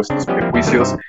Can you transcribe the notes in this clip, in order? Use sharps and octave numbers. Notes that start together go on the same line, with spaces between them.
C#3 C4 D4
F3 G3 B3 C#4 G4 D#5
F3 G3 A#3 C4 E4
E2 G3 E4 E5 A5
B2 D#3 G3 A3 D4
G2 C3 D#4 C5 E5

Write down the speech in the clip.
estos prejuicios